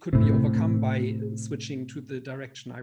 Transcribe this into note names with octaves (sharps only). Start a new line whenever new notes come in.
A2 C3